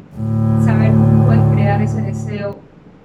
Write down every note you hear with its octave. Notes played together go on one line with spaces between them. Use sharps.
D2 A2